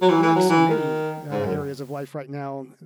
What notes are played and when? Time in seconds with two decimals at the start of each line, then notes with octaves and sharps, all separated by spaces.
0.02 F#3
0.09 E3
0.22 E3
0.35 F#3
0.49 E3
0.69 D#3
1.31 G#2
1.44 F#2